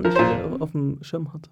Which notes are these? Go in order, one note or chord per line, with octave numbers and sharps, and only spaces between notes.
F3 A#4
A#2 C5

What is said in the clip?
nicht äh, auf dem Schirm hatte.